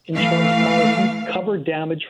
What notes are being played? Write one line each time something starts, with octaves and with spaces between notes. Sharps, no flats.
E3 A3 F5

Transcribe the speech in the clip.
insurance policies cover damage